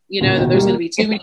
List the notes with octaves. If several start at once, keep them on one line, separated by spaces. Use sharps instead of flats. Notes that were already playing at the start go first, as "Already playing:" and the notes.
A#2 C#3
B2 D#3
G3 A#3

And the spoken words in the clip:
You know that there's going to be too If many.